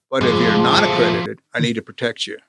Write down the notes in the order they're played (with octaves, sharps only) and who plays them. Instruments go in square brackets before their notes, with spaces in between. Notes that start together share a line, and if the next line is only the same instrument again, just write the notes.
[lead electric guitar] A2 C3 [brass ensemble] F3 [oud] G#3
[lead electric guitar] A#2 A3